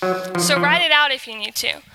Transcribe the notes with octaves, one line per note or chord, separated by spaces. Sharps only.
F#3
F3
F3